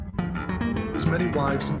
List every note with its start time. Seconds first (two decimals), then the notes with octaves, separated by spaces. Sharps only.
0.19 F3
0.34 D2
0.49 F#3
0.61 A#3
0.76 A3
0.93 D2
1.06 D#2
1.19 A#2
1.32 F#1
1.47 F#1
1.60 C#2